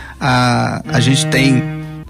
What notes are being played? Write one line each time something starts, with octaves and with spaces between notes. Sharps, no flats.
D#3 D#4